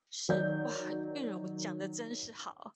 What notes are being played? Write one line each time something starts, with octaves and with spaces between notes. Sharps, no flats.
D#3 F#3 D#4 D5 G6